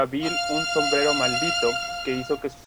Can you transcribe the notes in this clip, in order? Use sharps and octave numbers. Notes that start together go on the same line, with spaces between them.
F5 F6